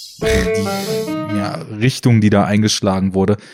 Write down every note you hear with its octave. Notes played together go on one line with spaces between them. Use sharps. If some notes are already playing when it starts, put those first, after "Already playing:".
A3
A3
G3
A3
D#4
D#4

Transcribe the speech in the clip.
die, ja, Richtung, die da eingeschlagen wurde.